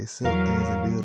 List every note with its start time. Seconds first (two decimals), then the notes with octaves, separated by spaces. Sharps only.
0.24 E2 F#3 A#4 F5